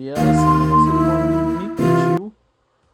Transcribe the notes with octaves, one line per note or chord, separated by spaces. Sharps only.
D#2 F5
C6
E4
C3 E3 F4